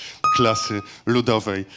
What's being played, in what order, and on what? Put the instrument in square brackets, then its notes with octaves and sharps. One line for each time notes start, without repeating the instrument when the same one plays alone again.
[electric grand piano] D#6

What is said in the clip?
Klasy ludowej,